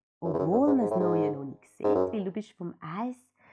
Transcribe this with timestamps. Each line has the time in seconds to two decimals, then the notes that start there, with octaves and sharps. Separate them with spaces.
0.24 F#2
0.34 E2
0.39 F#2
0.52 F#2
0.67 G#2
0.81 G#2
0.91 A2
1.00 G#2
1.84 G#2
1.95 F#2